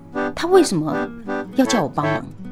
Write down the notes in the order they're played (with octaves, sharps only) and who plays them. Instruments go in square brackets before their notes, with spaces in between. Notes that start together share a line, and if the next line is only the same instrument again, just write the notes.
[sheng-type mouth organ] B3 D4 G4
B3 D4 G4
B3 D4 G4
B3 D4 G4
E4 A4 C#5 E5 G5
E4 A4 C#5 E5 G5